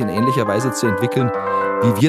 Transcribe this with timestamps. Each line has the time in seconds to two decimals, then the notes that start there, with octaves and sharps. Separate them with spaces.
0.01 D#3
0.17 C5
0.46 G#4
0.61 D4
0.85 B4
1.01 G5
1.20 E5
1.34 G2
1.47 C5
1.61 B4
1.81 A#4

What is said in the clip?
in ähnlicher Weise zu entwickeln, wie wir